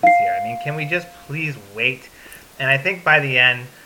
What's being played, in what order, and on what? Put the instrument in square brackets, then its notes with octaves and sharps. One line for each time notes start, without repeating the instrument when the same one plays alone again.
[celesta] F5 C7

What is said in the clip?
this year. I mean, can we just please wait and I think by the end,